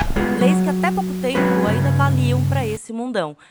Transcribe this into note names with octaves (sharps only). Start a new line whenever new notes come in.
G3 G#3 B3 F4 G#4
F#3
F#3 G#3 C4 C#4 B4
G2 C#3